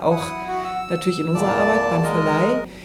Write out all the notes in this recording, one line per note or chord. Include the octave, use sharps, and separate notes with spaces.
E4 F#5 D#6
F#4 F#5
E6
E2 A#2 D5 A5
G#3 A#4 D#5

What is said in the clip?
auch natürlich in unserer Arbeit beim Verleih.